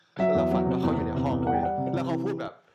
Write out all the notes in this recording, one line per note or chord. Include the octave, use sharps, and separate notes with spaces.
F#3 E5
E2
F#3
C3
E2
E2
C3
E2
G3 F#5
G5
G3 F#5
C3
C3
E3